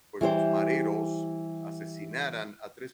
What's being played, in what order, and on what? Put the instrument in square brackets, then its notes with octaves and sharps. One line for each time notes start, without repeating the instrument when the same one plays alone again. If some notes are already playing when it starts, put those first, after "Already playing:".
[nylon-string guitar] E3 G3 G4 C5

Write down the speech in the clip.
pues, los mareros asesinaran a tres